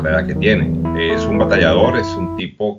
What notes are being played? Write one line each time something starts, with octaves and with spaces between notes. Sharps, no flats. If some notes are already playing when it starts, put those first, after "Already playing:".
Already playing: E2
F#3
D#3
E2
E4
A3
E3
F#2
E4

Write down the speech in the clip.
la edad que tiene. Es un batallador, es un tipo